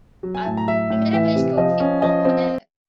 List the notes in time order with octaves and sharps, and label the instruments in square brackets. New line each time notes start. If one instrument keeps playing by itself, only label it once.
[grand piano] F#3
G#5
A2 A5
A#5
F#3 E5
A2
E3 E5
C3
F3 D#5
C#4
F3 D#5
C4